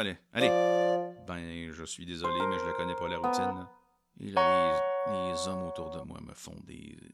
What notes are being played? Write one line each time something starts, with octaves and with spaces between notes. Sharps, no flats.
F3 D5
C5
A#4
B3
C#5 F#5 A#5 C#6